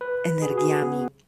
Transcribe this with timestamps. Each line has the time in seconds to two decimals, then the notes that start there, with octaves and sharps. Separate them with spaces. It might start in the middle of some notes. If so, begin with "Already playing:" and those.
0.01 B4
0.42 G#4
0.50 F#4
0.58 G#4
0.82 B3